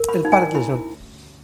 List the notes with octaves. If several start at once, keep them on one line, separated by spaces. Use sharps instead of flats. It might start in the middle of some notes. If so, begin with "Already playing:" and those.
Already playing: A#4
B5
D#4
G#5
E4 B5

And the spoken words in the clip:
El Parkinson.